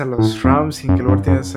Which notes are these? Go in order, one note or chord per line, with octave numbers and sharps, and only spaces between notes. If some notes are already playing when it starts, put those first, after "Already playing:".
A2
F2
F#2
G2
F#2